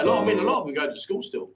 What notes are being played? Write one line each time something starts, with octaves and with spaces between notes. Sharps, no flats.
F#3 A#3 D#4 A#4 C5
A4 B4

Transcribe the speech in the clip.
A lot. I mean, a lot of them go to school still.